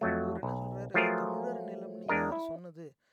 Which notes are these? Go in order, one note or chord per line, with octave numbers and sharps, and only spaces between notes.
F2 F#3 A3
B1
F3 F#3 A3 F4 G#4 A#4
E2 G#3 D4 A#4 D#5
E4